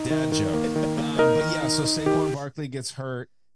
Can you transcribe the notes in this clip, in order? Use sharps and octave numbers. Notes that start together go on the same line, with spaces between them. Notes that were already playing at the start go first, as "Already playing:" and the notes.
Already playing: D#4
D#3
D#3
A#3
D#3
A#3
D#4 A#4 D#5
D#3
D#4
D#4
D#3 G4